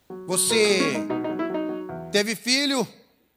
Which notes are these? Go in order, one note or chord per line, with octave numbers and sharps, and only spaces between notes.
F#3
F#3
A#2 A#4
G#4
G#3
C#4
G#3 D#4
B2 D#4
D#4
F#3
E4
F#3 D#4
F#3
E2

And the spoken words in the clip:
você teve filho,